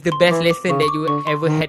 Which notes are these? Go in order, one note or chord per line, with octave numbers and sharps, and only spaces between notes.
C6
E3 D6
D6
C#3 C#6
C#6
D6
D3 C#6
C6
D#3